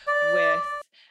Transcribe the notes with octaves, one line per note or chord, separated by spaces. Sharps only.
D5